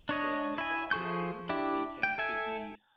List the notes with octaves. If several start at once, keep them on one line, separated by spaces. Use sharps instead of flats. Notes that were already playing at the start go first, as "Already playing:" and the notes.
D4 C#5 D#5
E4 G#5
F3 G#4 A4 C#6 G6
D4 E4 G4
G5
A4 E5 G#5